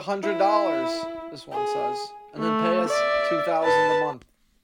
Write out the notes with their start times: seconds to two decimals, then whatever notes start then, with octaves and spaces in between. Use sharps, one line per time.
0.23 E4
1.52 G#4
2.38 A3
2.89 D5 E5
3.63 B4 A5